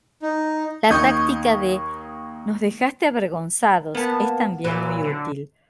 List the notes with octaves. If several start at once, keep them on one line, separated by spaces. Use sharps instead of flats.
D#4
D#2 D#4 C#6 D#6 G6 G#6
A#3 B3 A5
A#2 E3 F#3
D3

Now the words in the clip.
La táctica de nos dejaste avergonzados es también muy útil.